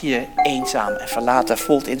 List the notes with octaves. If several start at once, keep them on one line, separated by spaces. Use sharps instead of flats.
D4
D4 F#5
G4
C5
D4
E4
B4